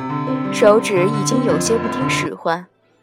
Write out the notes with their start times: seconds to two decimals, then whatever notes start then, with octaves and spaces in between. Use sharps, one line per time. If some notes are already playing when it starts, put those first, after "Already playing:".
Already playing: C3
0.09 D3
0.27 C4
0.44 G3
0.62 C4
0.79 G3
0.96 D3
1.13 D3
1.31 C4
1.49 F2
1.66 F1
1.84 F1
2.01 D3